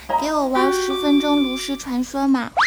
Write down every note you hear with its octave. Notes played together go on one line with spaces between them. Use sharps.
E4 D#5 A#5
F#4 G4
D6